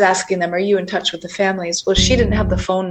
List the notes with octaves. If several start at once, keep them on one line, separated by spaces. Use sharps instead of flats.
F#1 C#2 G#2 F#3